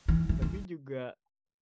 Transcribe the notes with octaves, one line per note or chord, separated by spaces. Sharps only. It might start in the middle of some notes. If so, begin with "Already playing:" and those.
E3
E3
E3